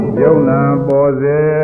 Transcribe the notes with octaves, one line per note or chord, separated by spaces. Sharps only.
A3 B4
C#3
C#3
E3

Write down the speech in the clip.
ယုံနာပေါ်စေ